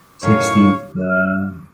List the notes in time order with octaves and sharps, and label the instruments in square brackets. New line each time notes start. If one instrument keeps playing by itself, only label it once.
[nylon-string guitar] F#2 A2 D#3 [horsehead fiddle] C#5 F5 [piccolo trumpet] C#6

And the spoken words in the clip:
16th uh,